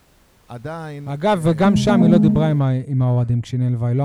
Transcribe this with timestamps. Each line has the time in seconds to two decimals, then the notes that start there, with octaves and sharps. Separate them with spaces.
1.65 G#3
1.77 C3
1.89 A#3
2.01 G#3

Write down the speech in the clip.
עדיין... אגב, אה, וגם שם היא לא דיברה עם ה- עם האוהדים כשהיא נעלבה, היא לא